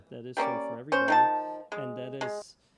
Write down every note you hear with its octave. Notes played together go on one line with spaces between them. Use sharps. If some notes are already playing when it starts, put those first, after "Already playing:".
G3 A#3 C#4 D5
C#4 C5
D#3 F3 A5
G#3
G#3